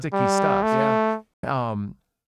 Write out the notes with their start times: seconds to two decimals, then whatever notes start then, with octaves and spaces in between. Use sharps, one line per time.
0.13 G3
0.63 A3